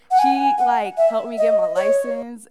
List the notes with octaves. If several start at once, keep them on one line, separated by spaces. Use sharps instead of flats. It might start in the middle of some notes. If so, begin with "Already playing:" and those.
F#5
G#5
F#5
E5
D#5
C#5